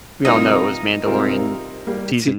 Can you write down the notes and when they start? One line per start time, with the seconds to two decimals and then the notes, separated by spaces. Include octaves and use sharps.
0.24 C3 G3 C4 D#4 F4 A#4
1.06 C3 G3 C4 F4 A#4
1.87 G3 A#3 G4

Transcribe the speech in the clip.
we all know it was Mandalorian season